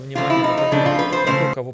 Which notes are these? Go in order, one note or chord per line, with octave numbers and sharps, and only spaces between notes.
C#3 F3 A3 F4
E4
D#4
D#4
C#3 F3 A3 D4
F4
B4
C5
C#3 F3 A3 C5